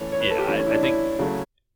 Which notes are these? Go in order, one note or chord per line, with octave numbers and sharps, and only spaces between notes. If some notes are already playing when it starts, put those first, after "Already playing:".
Already playing: E3 A3 C#4 C#5
C#5
B4
A4
G4
E3 A3 C#4
C#4
E4
D4
E4
C#3 F#3 A3 C#4